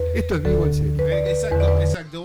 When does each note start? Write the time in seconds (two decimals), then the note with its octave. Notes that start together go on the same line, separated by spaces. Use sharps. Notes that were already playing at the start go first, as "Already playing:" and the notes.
Already playing: E2 B4
0.45 D2 D3 A4
0.99 B4
1.12 D5
1.26 B4
1.51 E2 B4
1.56 D3 D5
1.68 B4